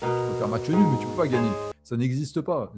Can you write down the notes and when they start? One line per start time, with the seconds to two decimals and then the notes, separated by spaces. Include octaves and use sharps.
0.02 B2 A#4
0.73 G#2
1.33 G#3 G#4 C5 C#5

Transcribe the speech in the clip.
Tu peux faire match nul, mais tu peux pas gagner. Ça n'existe pas.